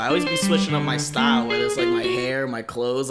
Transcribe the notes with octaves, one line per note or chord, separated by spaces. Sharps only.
D4
C5
G3
D3
A#3
G#4
F4
F#4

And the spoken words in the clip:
I always be switching up my style, whether it's like my hair, my clothes.